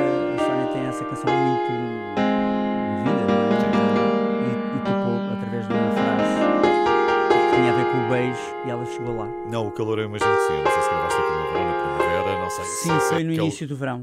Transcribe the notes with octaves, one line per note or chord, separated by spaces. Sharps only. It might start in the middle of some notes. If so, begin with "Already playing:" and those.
Already playing: D4 F4 G4 A#4
D#4 G4
F4 G#4
G#3 C4
G3 A#3
G3 A#3
G#3
G3 A#3
G3 A#3
G3
A#3
G#3
G#3 C4
C4 D#4
D#4
D4 F4
F4 G#4
G4 A#4
G4 A#4
F4 G#4
F4 G#4
G4 A#4
G#4 C5
G4 A#4
F4 G#4
G#4 C5
G4 A#4